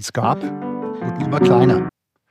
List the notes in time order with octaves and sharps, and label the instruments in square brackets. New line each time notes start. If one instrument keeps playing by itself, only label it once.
[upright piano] G3
D3
B3
A3
F3
G#2
[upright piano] C3 [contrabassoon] F#3
[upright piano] E2